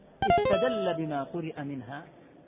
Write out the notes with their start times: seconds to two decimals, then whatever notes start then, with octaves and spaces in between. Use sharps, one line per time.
0.22 G5
0.30 F5
0.38 G#4
0.45 C5
0.53 E5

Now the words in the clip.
استدل بما قرئ منها